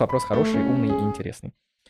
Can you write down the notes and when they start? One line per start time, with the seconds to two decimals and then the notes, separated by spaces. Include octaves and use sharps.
0.09 B5
0.33 A3
0.54 C#4
0.89 G#4